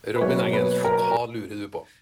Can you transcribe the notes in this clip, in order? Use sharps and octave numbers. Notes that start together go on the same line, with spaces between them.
B4
B2 F#3 A#3 C#5
B4
A#4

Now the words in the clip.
Robin Engen, og hva lurer du på?